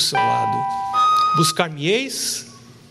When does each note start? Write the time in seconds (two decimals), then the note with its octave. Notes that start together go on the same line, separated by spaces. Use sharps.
0.15 G5 B5
0.95 D#6